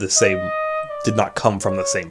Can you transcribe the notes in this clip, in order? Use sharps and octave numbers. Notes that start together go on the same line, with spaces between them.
D#5
D5
C#5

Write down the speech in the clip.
the same did not come from the same